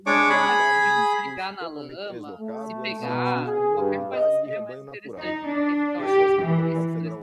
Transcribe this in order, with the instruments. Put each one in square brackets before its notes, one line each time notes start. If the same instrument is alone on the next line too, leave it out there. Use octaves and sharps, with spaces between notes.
[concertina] G#3 D4 C#5 D6
G#4 B5
[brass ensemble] A3
B2
G#4
G2
D#5
[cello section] D#4
D4
G4
E3
E3